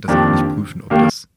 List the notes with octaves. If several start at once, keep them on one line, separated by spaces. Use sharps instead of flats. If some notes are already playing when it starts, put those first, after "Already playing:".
F2 D#3 A#3 D4 G4
D#3 A#3 D4 G4